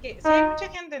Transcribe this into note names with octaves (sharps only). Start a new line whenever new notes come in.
D#4